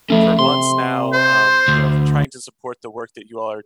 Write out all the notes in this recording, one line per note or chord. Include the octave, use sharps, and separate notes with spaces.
F3 A3 C#4
C3 C6
C5
D2